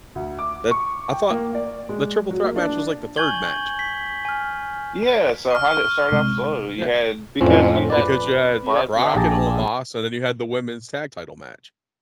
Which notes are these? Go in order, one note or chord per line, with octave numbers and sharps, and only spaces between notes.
D2
D6
C#6
G5
A#3
D5
G#3
F#3
A#3
D4
G#5 C#6 G6 G#6 F#7 G7
B6
G#5 F6
C#6 F6
C3 G#3
F2 A2 F3 C4 C#4
B4 D5
A#1 G4 G#4 A5 A#5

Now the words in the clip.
That I thought the triple threat match was like the third match Yeah, so how did it start off slow? You Yeah, had Because uh, you had because you had you had Brock and Omos. Omos, and then you had the women's tag title match.